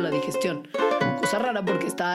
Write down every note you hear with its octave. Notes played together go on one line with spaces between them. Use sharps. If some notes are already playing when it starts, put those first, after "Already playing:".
Already playing: C#4 F#4 A4
C5
C5
C#5
D4 F4 A4 C5
D5
B4 C#5
B4 C#5
B4
C#4 F#4 A#4 C5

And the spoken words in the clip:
la digestión. Cosa rara porque está